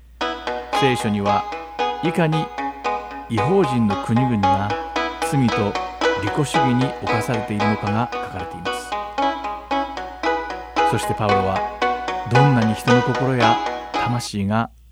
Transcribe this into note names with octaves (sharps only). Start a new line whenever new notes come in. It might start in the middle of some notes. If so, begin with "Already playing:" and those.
B3 E4
B2
G#3 C#4 G#4
B2
G#3 C#4 G#4
E3
B3 G#4
E3
B3 G#4
C#3
G#3 B3
C#3
G#3 B3
G#3
C#4 G#4
G#3
C#4 G#4
E3
B3 E4
E3
B3 E4
F#3
E4 G#4 B4
F#3
E4 G#4 B4
B2
G#3 B3 E4
B2
G#3 B3 E4
E3
B3 F#4
E3
B3 F#4
G#3
C#4 E4
G#3
C#4 E4
F#3
E4 G#4 B4
F#3
E4 G#4 B4
G#3
B3 F#4
G#3
B3 F#4
F#3
B3 G#4 B4
F#3
B3 G#4 B4
B2
F#3 E4 G#4
B2
F#3 E4 G#4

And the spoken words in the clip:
聖書にはいかに違法人の国々が罪と利己主義に侵されているのかが書かれています。そしてパウロはどんなに人の心や魂が